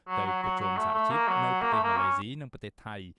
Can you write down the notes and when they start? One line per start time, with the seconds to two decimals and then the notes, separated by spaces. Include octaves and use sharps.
0.08 F#3
0.26 F#3
0.43 F#3
0.59 F#3
0.77 A3
0.94 A3
1.11 A#3
1.28 F#3
1.62 A#3
1.73 A3
1.83 A#3
1.97 C#4